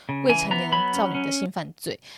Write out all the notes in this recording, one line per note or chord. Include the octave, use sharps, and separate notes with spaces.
C#3
E3 G#5
B3 A#5
F#3 B5
C#4
C#4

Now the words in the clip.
未成年少女的性犯罪，